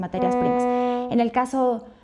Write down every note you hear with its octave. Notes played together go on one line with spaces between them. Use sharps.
B3